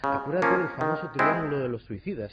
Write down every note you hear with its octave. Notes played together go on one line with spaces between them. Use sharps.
C#3
F3 A#3 C#4
D#3
G#3 C4 E4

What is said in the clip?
Acuérdate del famoso triángulo de los suicidas.